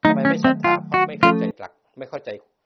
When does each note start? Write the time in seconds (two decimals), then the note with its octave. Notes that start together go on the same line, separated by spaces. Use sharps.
0.04 D#3 F#3 A3 D#4
0.25 C#4
0.44 C4
0.64 F4
0.94 F#4
1.23 F3 A3 C#4 F4 A4